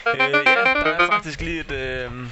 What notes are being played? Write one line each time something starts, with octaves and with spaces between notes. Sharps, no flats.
A#3
C4
D4
C4
A#3
C4
D4
D#3
F3
G#3